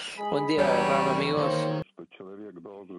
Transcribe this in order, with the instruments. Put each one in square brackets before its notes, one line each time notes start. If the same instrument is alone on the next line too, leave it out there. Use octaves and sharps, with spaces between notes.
[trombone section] G#3 G#4 [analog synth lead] B5
[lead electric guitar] E2 [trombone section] G2 F#3 [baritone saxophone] G3 [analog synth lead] C#5
[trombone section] F#2
[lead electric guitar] D#3 [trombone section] A#3 C5